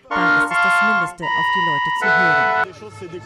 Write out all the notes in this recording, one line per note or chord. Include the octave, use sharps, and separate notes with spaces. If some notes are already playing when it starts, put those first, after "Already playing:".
D4 A#4 F5 C6 C#6
F5 A5 C6 C#6
A#5 B5
A4 B4 E5 F#5